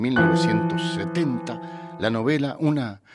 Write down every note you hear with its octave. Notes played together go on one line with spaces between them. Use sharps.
E3 F3 F#6